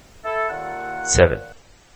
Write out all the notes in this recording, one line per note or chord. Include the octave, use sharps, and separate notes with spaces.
E4 A4
D#2 A#2 D#3 F#5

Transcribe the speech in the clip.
Seven.